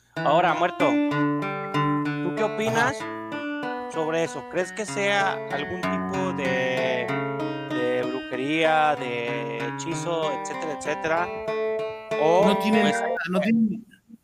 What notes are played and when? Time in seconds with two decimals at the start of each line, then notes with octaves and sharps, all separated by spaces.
0.16 E3
0.48 F4
0.80 D4
1.11 D3
1.42 G3
1.74 D3
2.05 D3
2.37 A3
2.68 A3
3.00 A2
3.32 D4
3.63 B3
3.94 B3
4.26 B3
4.57 F#3
4.88 C#3
5.20 A3
5.50 F#3
5.83 F#2
6.14 C#3
6.45 F#3
6.77 A3
7.08 C#3
7.40 D#4
7.70 D#4
8.03 D#4
8.33 D#4
8.65 B3
8.97 C#3
9.27 C#3
9.60 C#3
9.91 D#3
10.22 G3
10.54 C4
10.85 G3
11.17 A3
11.48 A3
11.79 A3
12.11 A3
12.43 G3
12.73 A#3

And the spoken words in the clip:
Ahora, muerto, ¿tú qué opinas sobre eso? ¿Crees que sea algún tipo de, de brujería, de hechizo, etcétera, etcétera? O no tiene pues, nada, no tiene,